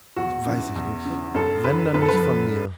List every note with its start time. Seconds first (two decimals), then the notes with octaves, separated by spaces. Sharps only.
0.16 E2 F#4
0.46 C#3 E3
0.76 E2
1.05 C#3 E3
1.34 F#2 A4
1.64 D3 B4
1.94 F#2 B4
2.01 A4
2.08 B4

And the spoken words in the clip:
Weiß ich nicht. Wenn, dann nicht mhm. von mir.